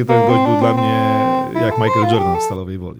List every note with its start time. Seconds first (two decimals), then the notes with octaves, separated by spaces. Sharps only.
0.09 A#3
0.30 C4
0.46 D4
0.61 C4
0.77 C4
1.55 E4
1.71 A4
1.88 C5
2.03 F4
2.13 A4
2.19 G4
2.34 A4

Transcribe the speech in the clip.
ten gość był dla mnie jak Michael Jordan w Stalowej Woli.